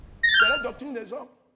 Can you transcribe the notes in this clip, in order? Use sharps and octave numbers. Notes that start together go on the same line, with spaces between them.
A#6
A6
G6
F6